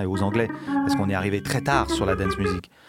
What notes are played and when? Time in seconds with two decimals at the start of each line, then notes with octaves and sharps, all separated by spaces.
0.14 G3 D#4
0.32 D#4
0.41 C#3
0.49 D#4
0.67 G3 C#4
0.93 C#3
1.20 G3
1.46 C#3
1.72 C#2 E4
1.90 E4
1.99 G3
2.08 G#4
2.25 G3 G4
2.44 G#4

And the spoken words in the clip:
et aux Anglais, parce qu'on est arrivé très tard sur la dance music.